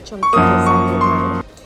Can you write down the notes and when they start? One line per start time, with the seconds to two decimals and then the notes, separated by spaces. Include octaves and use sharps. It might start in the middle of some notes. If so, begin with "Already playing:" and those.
0.23 C#6
0.33 F#2 F3 A#3 D#6
0.66 C#6
1.01 C6